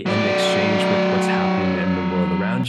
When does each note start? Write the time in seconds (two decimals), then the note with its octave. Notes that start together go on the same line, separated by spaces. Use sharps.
0.06 F#3 D5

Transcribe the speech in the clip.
in exchange with what's happening in the world around